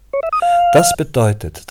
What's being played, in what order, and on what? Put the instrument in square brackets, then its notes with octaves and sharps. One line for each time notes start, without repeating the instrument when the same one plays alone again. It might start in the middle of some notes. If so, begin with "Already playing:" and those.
[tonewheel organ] C#5
E5
D#6
F5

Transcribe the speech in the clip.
Das bedeutet,